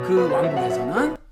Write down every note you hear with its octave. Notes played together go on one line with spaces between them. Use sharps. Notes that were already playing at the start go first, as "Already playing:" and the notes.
Already playing: B2 F#3
B4
C5
E5
F#5
E5
B4